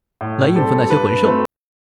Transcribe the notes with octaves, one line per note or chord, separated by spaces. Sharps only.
A2
G3 C4 A4
G2 B4
F#3 A3 C4